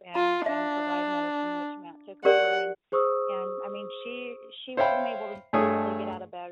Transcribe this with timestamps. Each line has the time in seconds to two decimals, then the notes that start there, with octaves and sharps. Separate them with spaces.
0.15 F4 A#5
0.46 D4 E5
2.25 G4 A#4 D5 F#5
2.92 G#4 C5 C#6 D#6 E6
4.77 C5 C#5 E5 F5 G5 B5
5.53 G2 A3 G#4 C#5 D#6